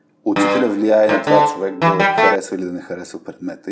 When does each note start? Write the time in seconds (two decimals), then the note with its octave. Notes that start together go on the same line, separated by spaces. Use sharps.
0.36 G2
1.09 A2
1.27 D3
1.82 E3
2.00 G3
2.18 A3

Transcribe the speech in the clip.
учителя влияе на това човек да харесва или да не харесва предмета.